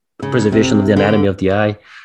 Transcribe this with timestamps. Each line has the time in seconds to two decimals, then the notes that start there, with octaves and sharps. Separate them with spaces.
0.22 C#3
0.52 C3
0.97 D3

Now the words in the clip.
preservation of the anatomy of the eye.